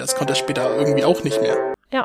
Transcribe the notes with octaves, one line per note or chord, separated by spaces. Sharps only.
C4
C3
C3
A2
A2
C3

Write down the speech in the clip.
Das konnte er später irgendwie auch nicht mehr.